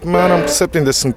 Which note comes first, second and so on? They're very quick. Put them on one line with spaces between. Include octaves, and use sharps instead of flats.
A4 C#5 D4 D5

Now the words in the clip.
apmēram 70